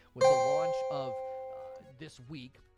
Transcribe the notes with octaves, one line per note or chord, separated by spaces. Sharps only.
C5 G5